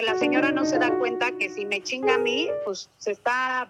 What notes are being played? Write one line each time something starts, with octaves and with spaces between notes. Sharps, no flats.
F#4
D4
D#4
D#4
F4
F#4
G#4
A#4
D5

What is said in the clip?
la señora no se da cuenta que si me chinga a mí, pues se está